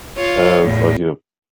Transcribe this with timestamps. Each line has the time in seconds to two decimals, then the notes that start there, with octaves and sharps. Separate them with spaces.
0.17 F4 C#5 F5
0.62 E2 A2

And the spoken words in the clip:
äh, solche